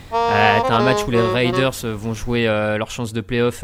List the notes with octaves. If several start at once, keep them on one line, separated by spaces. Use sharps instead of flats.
A#3
C4
A#3
G#3
F#3
F3
F#3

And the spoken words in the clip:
Euh, tu as un match où les Raiders vont jouer euh, leur chance de playoff